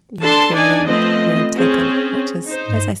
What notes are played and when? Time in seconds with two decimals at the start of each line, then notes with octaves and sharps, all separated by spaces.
0.21 D4 A4 A5 C6
0.52 D4 D#4 D5 G#5
0.85 F3 A3 B3 C4 C5 D#5
1.56 C4 C#4 G#4
2.45 D#4 C5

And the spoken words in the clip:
yeah, creating her take on it, which is, as I Mm.